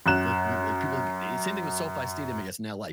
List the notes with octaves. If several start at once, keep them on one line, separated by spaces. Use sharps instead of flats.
F#2 F#6 E7